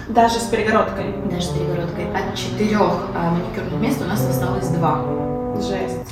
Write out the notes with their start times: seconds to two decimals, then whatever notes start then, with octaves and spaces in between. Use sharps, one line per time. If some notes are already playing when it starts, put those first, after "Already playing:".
0.13 G3
1.02 C#3
1.47 D3
1.91 G#3
2.37 F#3
2.81 G3
3.26 A3
3.71 D3
4.16 C3 B3
4.61 C#3 B3
5.05 D3
5.51 E3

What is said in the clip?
Даже с перегородкой? Даже с перегородкой. От четырех а, маникюрных мест у нас осталось два. Жесть.